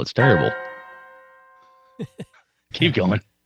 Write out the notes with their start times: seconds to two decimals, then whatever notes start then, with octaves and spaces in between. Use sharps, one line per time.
0.20 C5 F#5 A#5 F6 G6 A#6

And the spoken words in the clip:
It's terrible. Keep going.